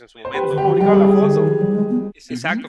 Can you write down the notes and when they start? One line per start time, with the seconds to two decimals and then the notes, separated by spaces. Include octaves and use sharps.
0.25 C5
0.34 G4 B4
0.50 D3
0.58 G4
0.66 D#3
0.74 F3
0.80 G3 G4
0.93 G#4
1.05 G#4
1.21 D3
1.34 D#3
1.48 F3
1.61 G3
1.75 G#3
1.90 B3